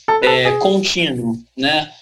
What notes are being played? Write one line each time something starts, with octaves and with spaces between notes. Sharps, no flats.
A4
B4
A4
G#4